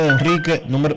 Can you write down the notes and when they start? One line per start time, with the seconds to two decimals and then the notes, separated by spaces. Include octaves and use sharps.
0.10 F#6
0.19 E5
0.28 D#6
0.38 G6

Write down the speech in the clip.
de Enrique, número,